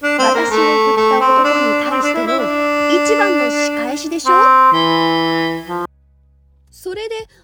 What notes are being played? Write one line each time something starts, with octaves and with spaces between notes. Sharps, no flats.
D4
C4
A#3
A3
A3
C4
D4
D4
C4
D4
E4
E4
D4
C4
E3
F3